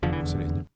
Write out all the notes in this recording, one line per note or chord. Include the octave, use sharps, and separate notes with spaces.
F1 E2 D3 F3
E3